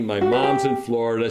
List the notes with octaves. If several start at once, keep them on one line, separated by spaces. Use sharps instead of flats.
F#4
B4
G4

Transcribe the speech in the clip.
My mom's in Florida.